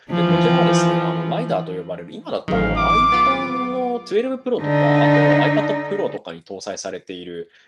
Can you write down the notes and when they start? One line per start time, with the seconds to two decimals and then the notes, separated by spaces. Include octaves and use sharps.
0.11 E3 F3
2.48 A1 D#3 F#3 G#4 F5
2.77 D6
3.12 B3 F4
4.62 D3 D#4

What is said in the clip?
えこちらはですね、あのライダーと呼ばれる、今だと iPhone の12 Pro とか、あと iPad Pro とかに搭載されている、